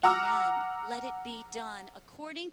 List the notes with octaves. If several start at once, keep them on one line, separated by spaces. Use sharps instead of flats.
F#5 A#5 D6 E6 F6